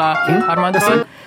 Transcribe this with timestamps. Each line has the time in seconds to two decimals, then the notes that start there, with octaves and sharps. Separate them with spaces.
0.02 C#6
0.15 F5
0.27 F#4
0.40 E6
0.57 D5
0.74 G#5
0.87 A#3